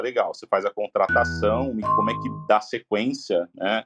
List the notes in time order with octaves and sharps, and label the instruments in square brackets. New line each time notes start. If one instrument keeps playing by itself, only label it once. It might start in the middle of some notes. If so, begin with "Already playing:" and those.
[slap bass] E2 E3 [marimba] F#6
[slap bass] G#1 [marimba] D#5 C6 C#6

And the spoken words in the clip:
Legal, você faz a contratação e como é que dá sequência, né?